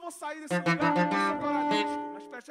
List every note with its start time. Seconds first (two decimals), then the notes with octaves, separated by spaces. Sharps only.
0.51 F3
0.66 E3
0.80 E3 D4
0.96 F3
1.11 G3
1.41 D4
1.71 G#3